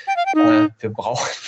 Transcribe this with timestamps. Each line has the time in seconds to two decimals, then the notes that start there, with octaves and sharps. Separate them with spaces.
0.07 G5
0.17 F5
0.26 G5
0.35 D#4